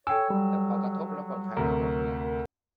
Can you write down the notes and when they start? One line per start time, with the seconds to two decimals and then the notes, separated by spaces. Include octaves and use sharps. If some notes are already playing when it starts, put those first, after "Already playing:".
0.07 A4 C#5 G5 G#5 E6
0.30 F#3 G3
1.57 D2 C3 A#4